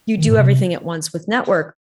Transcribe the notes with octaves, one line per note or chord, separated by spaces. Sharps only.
D#3
A2
C3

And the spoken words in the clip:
You do everything at once with network.